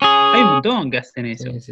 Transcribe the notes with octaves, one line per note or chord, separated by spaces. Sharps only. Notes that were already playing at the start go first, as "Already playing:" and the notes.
C#4 G#4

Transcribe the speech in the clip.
hay un montón que hacen eso.